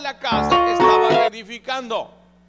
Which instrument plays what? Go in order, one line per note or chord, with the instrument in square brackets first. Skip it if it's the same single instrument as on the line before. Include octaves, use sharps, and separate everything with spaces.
[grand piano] D2
[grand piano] F4 C#6 F7 [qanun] D#5
[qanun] F#4 A4 D#5 [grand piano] A#5 C#6
[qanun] B4 E5 F5